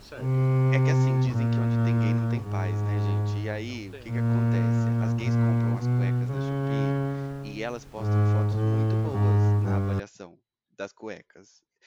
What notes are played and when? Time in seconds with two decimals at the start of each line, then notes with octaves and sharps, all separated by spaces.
0.21 C3
1.32 A#2
2.43 G#2
4.10 A#2
5.21 A#2
5.78 B2
6.33 C#3
8.00 G#2
8.55 A2
9.11 G#2
9.67 G2